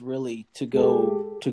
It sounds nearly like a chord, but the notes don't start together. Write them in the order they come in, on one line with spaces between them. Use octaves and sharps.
G#3 A4 G4